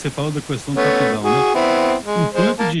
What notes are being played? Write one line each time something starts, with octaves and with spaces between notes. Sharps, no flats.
A3 B3 C#4
F#4 G#4
B3 C4 E4
G#3
G#3 C5
A#3 A5